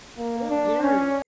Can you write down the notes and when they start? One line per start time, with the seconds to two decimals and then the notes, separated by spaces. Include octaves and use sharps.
0.17 A#3
0.49 D4
0.81 C#4